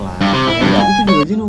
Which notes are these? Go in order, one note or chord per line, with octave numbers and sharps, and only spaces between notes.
G2
C3
E4
G2
G#5
C#5